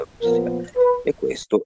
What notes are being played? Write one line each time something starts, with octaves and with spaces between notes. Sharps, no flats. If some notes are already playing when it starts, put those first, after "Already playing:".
A#2 F3 B3 A#4
B4